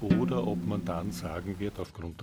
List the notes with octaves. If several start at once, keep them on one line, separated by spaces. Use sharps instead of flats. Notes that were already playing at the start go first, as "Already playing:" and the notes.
F3 F#3 B3 C4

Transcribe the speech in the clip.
oder ob man dann sagen wird, aufgrund